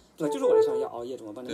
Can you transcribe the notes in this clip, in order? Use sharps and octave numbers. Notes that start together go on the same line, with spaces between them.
A4
B4
A4